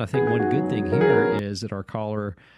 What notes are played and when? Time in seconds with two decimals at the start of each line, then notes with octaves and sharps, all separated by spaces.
0.14 B3 G#4
0.27 G#4
0.34 D#4
0.39 F#4
0.53 F#3
0.73 F#3
0.92 F#3 A#4
1.01 G#4
1.10 B3 A#4